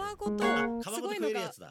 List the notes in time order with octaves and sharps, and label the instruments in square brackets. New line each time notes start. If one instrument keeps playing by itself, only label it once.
[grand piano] G#3
[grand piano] A#3 [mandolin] G#4 C#5 F#5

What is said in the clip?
ごとすごいのが。